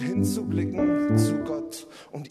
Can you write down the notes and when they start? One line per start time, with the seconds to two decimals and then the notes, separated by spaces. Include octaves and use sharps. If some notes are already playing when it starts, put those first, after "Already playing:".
Already playing: B3
0.15 G2
0.46 G2
0.78 D4
1.09 A2
1.41 E4